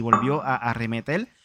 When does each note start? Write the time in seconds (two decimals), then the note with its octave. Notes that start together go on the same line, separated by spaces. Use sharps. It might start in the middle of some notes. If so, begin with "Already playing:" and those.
0.13 D#6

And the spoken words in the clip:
volvió a arremeter